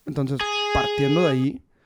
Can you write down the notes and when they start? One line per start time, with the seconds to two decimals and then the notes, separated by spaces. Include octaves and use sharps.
0.40 G#4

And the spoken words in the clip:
Entonces, partiendo de ahí,